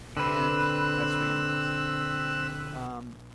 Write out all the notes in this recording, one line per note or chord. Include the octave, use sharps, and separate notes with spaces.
D3 C4 B4 E6 F#6